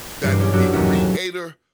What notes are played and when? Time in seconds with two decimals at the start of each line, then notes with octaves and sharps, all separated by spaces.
0.22 E1 G2 G3 G4 C7
0.40 C#4 G4 C#5
0.53 F#2 F#3 D4 F#4 G4 E6
0.73 E1 A1 D#2 A3 C#4 B6
0.95 E7